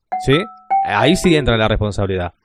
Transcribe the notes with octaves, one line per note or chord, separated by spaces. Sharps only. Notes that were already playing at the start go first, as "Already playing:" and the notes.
F#5
E6
G5
E5
F#4